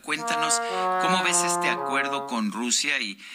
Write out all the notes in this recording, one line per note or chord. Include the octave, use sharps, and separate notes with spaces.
A#3
F#3
F3
C#3